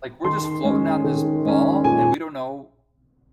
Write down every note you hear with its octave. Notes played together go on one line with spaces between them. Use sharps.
D#3 C6
G#3 C#4
D#3
G#3 C#4
A#2 G#5